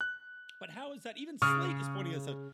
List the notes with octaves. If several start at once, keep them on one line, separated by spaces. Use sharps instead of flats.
F#6
C#3 C#6 D#6 F6